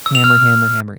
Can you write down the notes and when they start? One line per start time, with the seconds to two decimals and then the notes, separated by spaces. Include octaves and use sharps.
0.06 E6
0.15 F7
0.24 F6